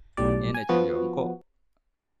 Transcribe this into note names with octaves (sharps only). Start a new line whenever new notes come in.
B1 A2 G3 D5
G#5
F3 B3 F#4